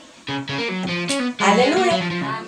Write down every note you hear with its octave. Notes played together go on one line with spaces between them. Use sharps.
C#3
C#3
A#3
F#3
F3
C#4
B3
G#3
F#3
G#3
A#3
F#3
F3
F3
C#3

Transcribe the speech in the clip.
haleluya